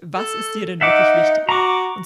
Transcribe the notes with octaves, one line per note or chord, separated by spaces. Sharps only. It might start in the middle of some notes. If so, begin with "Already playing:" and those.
A4
D#4 E5 F#5 D6
F#4 A#5 D6